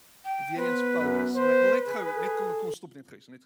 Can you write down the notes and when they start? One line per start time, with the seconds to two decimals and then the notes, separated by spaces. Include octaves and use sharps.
0.25 G5
0.57 B3 B4 C5
1.00 F#2
1.35 B4 C5
1.86 G#4
2.17 A4